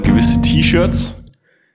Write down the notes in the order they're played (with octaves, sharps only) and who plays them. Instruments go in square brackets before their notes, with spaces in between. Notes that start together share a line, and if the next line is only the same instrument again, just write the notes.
[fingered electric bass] F#1 E2 A#3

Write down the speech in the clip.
gewisse T-Shirts,